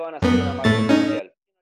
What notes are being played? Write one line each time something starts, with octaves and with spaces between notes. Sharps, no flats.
F#2 B3
A2 A3 A6
C#4 D#4